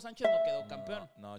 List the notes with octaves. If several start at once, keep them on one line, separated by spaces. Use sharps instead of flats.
E5